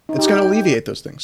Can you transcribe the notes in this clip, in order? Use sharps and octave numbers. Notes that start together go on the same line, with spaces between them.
D#4
G4
G5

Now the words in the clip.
it's going to alleviate those things.